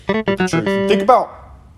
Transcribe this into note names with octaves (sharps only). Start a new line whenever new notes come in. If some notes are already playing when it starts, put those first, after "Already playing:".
G3
A3
G3
F#3
E3
G3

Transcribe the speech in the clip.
with the truth. And think about,